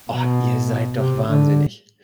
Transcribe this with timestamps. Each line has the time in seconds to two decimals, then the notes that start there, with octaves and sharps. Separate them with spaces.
0.11 B2
0.97 C3
1.27 D3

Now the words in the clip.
Oh, ihr seid doch wahnsinnig.